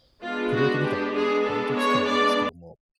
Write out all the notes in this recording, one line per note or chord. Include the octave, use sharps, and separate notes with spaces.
G#3 B3 D4 F4
F#4
G4
G#4
A4
C#5
D5